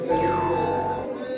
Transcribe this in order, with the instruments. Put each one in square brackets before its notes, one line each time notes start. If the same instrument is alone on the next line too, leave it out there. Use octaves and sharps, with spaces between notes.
[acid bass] F#1 [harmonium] A5